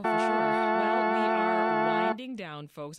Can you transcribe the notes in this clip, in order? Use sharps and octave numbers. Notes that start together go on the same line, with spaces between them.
A3 F4 E5 F#5 A5 C#6